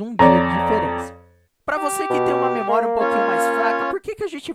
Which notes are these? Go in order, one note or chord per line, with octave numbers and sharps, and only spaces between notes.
F2 C#5 D5 A#5
G4
B2
A#3
C#4 F4 C#5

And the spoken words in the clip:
um dia de diferença. Para você que tem uma memória um pouquinho mais fraca, por que, que a gente